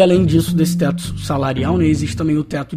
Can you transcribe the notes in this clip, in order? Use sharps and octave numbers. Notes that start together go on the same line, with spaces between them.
E2 A2
F3
G1
A1 F2 A#3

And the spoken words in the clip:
além disso, desse teto salarial, né, existe também o teto